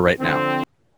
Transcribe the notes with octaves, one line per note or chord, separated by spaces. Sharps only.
D3 F3 C4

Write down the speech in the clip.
right now?